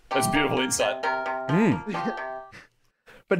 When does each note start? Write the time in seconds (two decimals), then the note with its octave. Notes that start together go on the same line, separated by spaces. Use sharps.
0.11 C3 G4
0.34 A#3
0.57 A#3
0.80 C3
1.03 C3 A#4
1.26 C3
1.49 F3
1.71 A#3
1.94 F3 G4
2.17 C3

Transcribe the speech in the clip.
that's beautiful insight. But